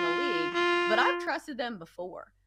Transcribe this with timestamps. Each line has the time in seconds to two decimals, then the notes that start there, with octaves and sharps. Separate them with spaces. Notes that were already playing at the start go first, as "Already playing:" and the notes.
Already playing: F4
0.54 F4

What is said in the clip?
the league, but I've trusted them before.